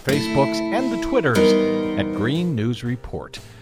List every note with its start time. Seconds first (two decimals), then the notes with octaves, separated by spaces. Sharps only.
0.09 A3 E4
1.35 E3 G3 B3 D#4 A#4 C5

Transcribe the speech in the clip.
Facebooks and the Twitters at Green News Report.